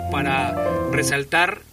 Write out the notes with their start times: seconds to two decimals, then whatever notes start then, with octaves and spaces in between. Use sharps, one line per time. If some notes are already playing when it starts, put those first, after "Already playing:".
Already playing: F2 F5
0.09 D3 F3
0.28 G2 E5
0.38 F5
0.47 F3 E5
0.57 D5
0.66 E2 C5
0.85 C3 E3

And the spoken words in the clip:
para resaltar